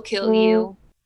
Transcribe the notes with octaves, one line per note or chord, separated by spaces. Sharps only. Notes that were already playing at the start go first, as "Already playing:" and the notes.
A3